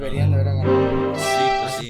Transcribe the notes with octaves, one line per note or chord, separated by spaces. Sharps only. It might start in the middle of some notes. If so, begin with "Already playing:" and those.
G1
D#3 G3 A#3 C4
G4 E5